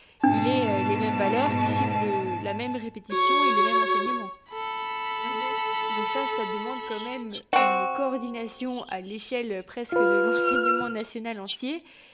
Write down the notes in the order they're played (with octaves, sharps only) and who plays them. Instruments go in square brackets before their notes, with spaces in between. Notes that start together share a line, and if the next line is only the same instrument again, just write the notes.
[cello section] G#2 B2 [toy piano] D4 [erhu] A5
[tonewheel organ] F#4 [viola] C#5
[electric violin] A4 B5
[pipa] C4 F#4
[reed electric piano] F4 B4 [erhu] F6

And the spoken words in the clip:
il ait les mêmes valeurs, qui suivent le, la même répétition et le même enseignement. Mhm. Donc ça, ça demande quand même une coordination à l'échelle presque de l'enseignement national entier